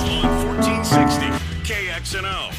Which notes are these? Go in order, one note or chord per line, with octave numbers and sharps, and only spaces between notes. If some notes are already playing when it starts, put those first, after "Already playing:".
Already playing: E2
E2
A3
D3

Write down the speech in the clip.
on 1460 KXNO.